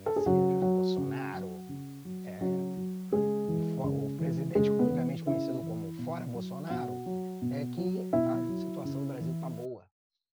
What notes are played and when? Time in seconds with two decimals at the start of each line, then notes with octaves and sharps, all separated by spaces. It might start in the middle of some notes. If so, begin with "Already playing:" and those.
0.06 A4
0.16 G#4
0.26 C#3 F#3 F#4
0.62 F#3 F#4
0.98 C#3
1.34 F#3
1.69 C#3
2.05 F#3
2.41 C#3 F#3 F#4
2.77 F#3
3.12 C#3 G#3 G#4
3.48 E3
3.84 C#3
4.19 E3
4.55 C#3 G#3 G#4
4.79 B3 B4
4.91 E3
5.27 C#3 E4 E5
5.62 E3
5.99 B2
6.34 F#3
6.69 B2 F#4 F#5
7.06 F#3
7.42 B2
7.77 F#3
8.13 B2 E4 E5
8.49 F#3
8.85 C#3
9.20 E3